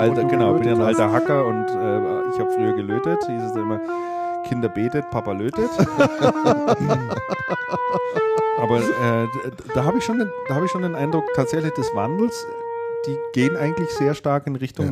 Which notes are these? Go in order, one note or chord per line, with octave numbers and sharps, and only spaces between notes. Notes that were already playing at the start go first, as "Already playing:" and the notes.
Already playing: F4
E4
F#4
G4
G#4
F4
F#4
E4
F4
E4
D#4
D4
D#4
D#4
D#4
D4
G#4
A4
A#4
C5
C5
B4
A4
C5
A4
A#4
B4
C5
B4
A#4
G#4
B4
A#4
A#4
B4
A4
A#4
A#4
G#4